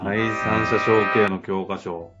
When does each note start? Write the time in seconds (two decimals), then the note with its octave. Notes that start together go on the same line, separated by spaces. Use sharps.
0.16 G3 C4 G4 D#5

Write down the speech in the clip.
第三者承継の教科書。